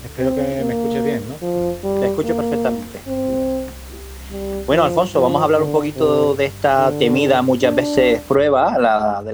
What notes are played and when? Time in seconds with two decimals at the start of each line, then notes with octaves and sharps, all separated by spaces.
0.18 C4
0.59 A#3
1.42 F3
1.83 G3
2.25 A#3
3.07 C4
4.31 G3
4.72 F3
5.14 F3
5.55 D3
5.96 C3
6.79 D3
7.61 D4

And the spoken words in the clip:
Espero que me escuches bien, ¿no? Te escucho perfectamente. Bueno, Alfonso, vamos a hablar un poquito de esta temida muchas veces prueba, la de